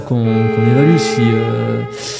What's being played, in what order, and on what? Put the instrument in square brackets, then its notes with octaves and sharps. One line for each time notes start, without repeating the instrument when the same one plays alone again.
[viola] A3 G5 [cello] G#4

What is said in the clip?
qu'on évalue. Si euh,